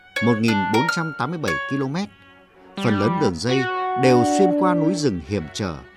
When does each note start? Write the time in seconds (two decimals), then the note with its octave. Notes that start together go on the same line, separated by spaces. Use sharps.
0.16 C#5
0.48 D4
0.74 A#4
0.89 F6
1.48 C#5
2.77 G3
3.49 F#4
4.04 D4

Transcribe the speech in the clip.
1.487 km. Phần lớn đường dây đều xuyên qua núi rừng hiểm trở,